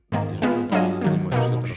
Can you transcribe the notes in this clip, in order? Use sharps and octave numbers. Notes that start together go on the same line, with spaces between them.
G#2 D#3 A#3
G#3 B3 F4 B4
F#3 D4 F4 G#4 D#5
D#3 F#3 A#3
B2 A#3 D#4